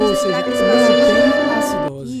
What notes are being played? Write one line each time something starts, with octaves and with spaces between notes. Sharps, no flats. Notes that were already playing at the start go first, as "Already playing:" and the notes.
Already playing: C4 D5
B3 D5
A#3
B3
B3
C#4
D#4
C4
C#4
D4
D4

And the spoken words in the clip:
Ou Lembrar seja, que esse não paciente... tem acidose.